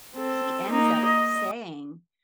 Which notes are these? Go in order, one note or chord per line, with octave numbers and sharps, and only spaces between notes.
C4 A4
A#3 D#4
D#5